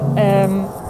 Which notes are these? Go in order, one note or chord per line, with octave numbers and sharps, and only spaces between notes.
C#3 E3 A#3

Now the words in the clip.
Um,